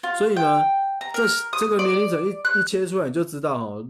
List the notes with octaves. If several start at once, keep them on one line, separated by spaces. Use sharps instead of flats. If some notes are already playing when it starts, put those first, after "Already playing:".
F4
G5
A#5
A#4
D#6
D5
F#6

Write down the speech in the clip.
所以呢？这这个年龄层一一切出来，你就知道哦。